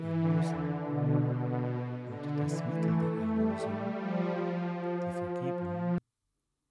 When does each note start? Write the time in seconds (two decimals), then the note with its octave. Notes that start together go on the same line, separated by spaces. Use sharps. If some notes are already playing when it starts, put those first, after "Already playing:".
Already playing: E3
0.19 D3
0.82 B2
1.45 B2
2.07 D3
2.38 E3
2.69 A3
3.01 A3
3.32 G3
3.95 F3
4.26 F3
4.57 F3
4.89 F3